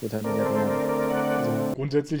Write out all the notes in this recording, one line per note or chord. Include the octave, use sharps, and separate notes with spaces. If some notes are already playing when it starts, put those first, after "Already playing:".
D3 A3 C4 A#4 D5
A4 C5
A#4 D5
A#4 D5
D5 F#5